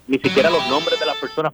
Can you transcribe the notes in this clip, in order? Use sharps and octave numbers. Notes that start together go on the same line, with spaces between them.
F#3
G#3
E4
G4
A4